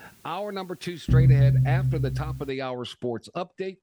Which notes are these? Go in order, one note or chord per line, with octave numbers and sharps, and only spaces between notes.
B1 C3